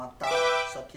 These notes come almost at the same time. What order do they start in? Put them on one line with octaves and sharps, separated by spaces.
E5 D6 B4 G5